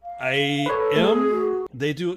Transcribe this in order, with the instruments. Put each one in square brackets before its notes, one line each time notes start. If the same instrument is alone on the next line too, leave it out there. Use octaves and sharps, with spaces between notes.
[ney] F5
[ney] A4 [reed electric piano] B4 C#5
[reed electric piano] A3 [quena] G#4
[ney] F#4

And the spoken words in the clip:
I am. They do.